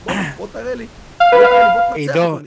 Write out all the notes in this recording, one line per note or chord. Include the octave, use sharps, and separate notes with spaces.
F5
B4
F5